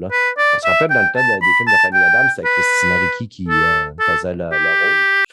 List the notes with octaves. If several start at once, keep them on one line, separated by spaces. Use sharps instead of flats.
B4
D5
E5
G5
A5
B5
A5
G5
B4
A4
A4
G4